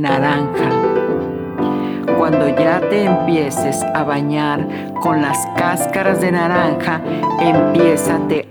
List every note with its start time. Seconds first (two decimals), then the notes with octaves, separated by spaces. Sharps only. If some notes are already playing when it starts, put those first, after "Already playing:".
0.09 E2 C3 F3 A4 C5
0.33 A4
0.54 G4
0.59 E3 G3 B3 E4 A4
0.71 A4
0.83 G4 B4
0.95 G4 B4
1.08 F2 D3 F3
1.57 D3 G3 B3 D4 F4
2.08 F2 E3 B3 D4 F4 B4 D5
2.32 C5 E5
2.57 D3 F3 C4 E4 C5 E5
2.82 B4 D5
3.07 E2 D3 F3 B3 E5 G5
3.57 G2 F3 A3 E5 G5
3.81 E5 G5
4.06 D3 A3 D4 F4
4.56 G2 D3 G3 C4 E4
4.96 B5
5.05 A2 F3 C4 F4 F5 A5
5.30 G5 B5
5.55 C3 E3 B3 D4 F4 E5 G5
5.80 D5 F5
6.05 E2 D3 G3 C4 F4 B4 D5
6.55 G2 E3 B3 F4 C5 E5
7.04 D3 F3 A3 E4
7.23 B5
7.30 A5
7.39 G5
7.46 F5
7.54 G2 D3 G3 C4 E4 C5 E5
7.79 B4 D5
8.04 E2 D3 G3 D4